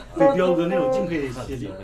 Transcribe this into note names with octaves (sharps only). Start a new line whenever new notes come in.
C#4
C4
C4